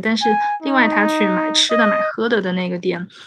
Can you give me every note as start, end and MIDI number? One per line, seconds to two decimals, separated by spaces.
0.22 0.55 80
0.62 1.65 63
1.70 2.09 75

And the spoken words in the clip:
但是另外他去买吃的、买喝的的那个店，